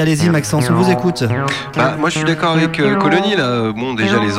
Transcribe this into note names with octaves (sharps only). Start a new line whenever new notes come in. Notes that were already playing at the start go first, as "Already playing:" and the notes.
G#2
B2
A#2
B2
B2
C#3
D#3
D#3
E3
G#3
G3
G3
G#3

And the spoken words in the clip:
allez-y Maxence, on vous écoute. Bah, moi je suis d'accord avec euh, Colony là. Bon, déjà les